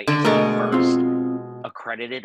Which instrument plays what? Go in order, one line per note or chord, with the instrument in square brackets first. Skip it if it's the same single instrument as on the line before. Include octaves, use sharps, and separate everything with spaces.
[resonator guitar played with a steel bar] D3
[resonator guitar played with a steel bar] B2 G#3 [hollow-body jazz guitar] A3 G#4 A#4
[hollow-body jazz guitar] C4 F4